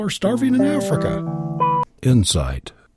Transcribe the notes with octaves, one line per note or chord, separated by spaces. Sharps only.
A#2
G3
E3
D2
B4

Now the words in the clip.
are starving in Africa? Insight.